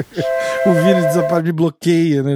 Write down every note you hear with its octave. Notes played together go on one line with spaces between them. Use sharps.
C5 E5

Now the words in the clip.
o Vini desaparece, me bloqueia, né?